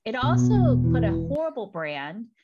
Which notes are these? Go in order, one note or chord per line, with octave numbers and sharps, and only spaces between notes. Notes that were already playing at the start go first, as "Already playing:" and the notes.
B2
E1
E3